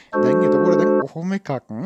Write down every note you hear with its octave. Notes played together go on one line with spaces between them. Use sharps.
G#3 D4 F#4 A4 C5